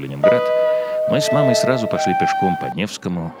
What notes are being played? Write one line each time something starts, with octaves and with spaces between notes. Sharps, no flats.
B4 D#5
A4 E5
G5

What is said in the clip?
Ленинград, мы с мамой сразу пошли пешком по Невскому